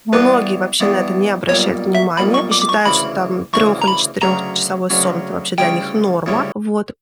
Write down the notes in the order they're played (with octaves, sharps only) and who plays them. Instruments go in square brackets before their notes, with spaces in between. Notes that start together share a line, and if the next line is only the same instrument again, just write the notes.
[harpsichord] G2 E3 B3 D4 [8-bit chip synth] B4
[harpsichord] G2 E3 B3 D4
[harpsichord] B1 A#2 G3 [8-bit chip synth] C#5
[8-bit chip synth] E5
[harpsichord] B1 A#2 G3 [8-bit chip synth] B5
[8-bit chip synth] C#6
D6
D6
C#6
[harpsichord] D2 C#3 E3 [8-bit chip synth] B5
[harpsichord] D2 C#3 E3 [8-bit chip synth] C#6
[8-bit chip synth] A#5
B5
[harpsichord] D2 C#3 F#3 C#4 [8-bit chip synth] A#5
[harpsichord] D2 C#3 F#3 C#4
[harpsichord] D2 C#3 G3 C#4 E4 [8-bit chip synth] G5
[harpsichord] D2 C#3 G3 C#4 E4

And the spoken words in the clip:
Многие вообще на это не обращают внимания и считают, что там там трех или четырехчасовой сон это вообще для них норма. Вот.